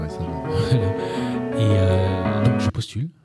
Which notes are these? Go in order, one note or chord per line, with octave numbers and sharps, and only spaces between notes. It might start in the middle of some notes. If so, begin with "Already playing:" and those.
Already playing: A3
F#3
C3
D#3
A3
A3
F#3
B2
A3
C#4
A3
F#3
C#4
G#2
B3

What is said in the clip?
récemment. Et euh, donc je postule.